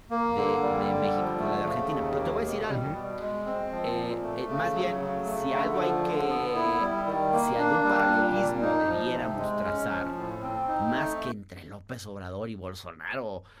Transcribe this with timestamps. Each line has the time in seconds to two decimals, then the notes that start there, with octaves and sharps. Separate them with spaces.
0.11 A#3
0.36 D3
0.62 G3
0.88 D3
1.14 F3
1.39 A3
1.65 C#3
1.91 D#2
2.16 A#3
2.42 B2
2.68 G3
2.94 B2
3.19 G#3
3.45 C4
3.71 F3
3.97 A#2
4.22 A3
4.49 C#3
4.75 F#3
5.00 C#3
5.26 A3
5.52 D3
5.78 F3
6.03 D3
6.29 B3
6.55 E4
6.81 G3
7.07 D#3
7.33 A#3
7.59 D4
7.84 G3
8.09 A#2
8.35 A#3
8.61 D#4
8.86 F3
9.13 C3
9.38 G#3
9.64 C#4
9.90 F3
10.16 A2
10.42 C4
10.67 D#4
10.93 A3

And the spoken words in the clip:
de, de México con la de Argentina. Pero te voy a decir algo. Eh, eh, más bien, si algo hay que, si algún paralelismo debiéramos trazar, más que entre López Obrador y Bolsonaro o,